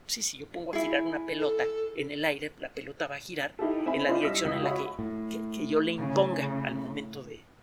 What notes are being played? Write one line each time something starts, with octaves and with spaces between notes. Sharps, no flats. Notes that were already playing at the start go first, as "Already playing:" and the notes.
E4 G#4
A4
D#4 E4 G4 A4
C4 E5 G#5 B5
D4 E4 F4 C5 D#5 E5
G3 E6 A#6 B6
C#2 D#5 D#6
F#4 C#5 E5 F#5 B5
A2
C#3